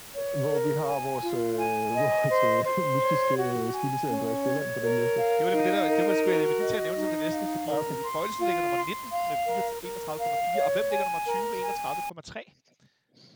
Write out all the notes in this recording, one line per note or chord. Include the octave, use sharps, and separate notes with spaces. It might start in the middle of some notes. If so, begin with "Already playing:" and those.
C#5
A#4
G#5
F4
G#5
D#5
C5
C5
C#5
F#4
G#5
C#4
C#5
A#4
F5
D#4
A#4
F#4
D#5
D#4
F5
A#4
C6
F4
C6
F5
A#4
A#4
F5
C#5
G#5
A#4
G#5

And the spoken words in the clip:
Hvor vi har vores, øh, vores øh, mystiske skikkelse Andreas Bjelland på den liste. Det var med det der, det var sgu jeg nemlig lige til at nævne som det næste, fordi okay. Bøjlesen ligger nummer 19 med 31,4, og hvem ligger nummer 20 med 31,3?